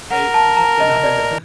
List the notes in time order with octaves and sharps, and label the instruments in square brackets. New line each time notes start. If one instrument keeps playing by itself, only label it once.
[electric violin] A#4 [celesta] F#5
[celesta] A5
A#5
D#5
D5